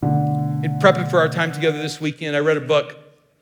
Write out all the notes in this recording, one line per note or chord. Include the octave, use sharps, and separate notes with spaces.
B2 D3 A3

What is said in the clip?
In prepping for our time together this weekend, I read a book